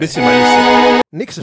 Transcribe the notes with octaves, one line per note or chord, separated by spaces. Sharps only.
B3 D#4 G#4 F#5